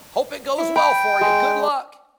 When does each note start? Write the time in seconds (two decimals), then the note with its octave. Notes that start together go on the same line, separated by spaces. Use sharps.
0.58 E4
0.76 G5 B5
1.21 G#3